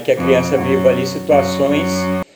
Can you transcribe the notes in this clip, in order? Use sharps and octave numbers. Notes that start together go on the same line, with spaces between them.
F2
F#2
F#2
F#2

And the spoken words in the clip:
que a criança viva ali situações